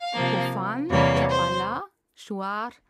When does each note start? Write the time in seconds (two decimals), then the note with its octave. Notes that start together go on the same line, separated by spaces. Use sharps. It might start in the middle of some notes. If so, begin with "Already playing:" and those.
Already playing: F5
0.14 C3 F3 A#3
0.90 E2 C3 G3 A#3 C#5
1.29 C5